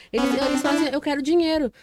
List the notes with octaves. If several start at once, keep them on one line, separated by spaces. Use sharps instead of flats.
B3 C#4
C4 D4
D4 E4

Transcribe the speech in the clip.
Eles, eles falam assim, eu quero dinheiro.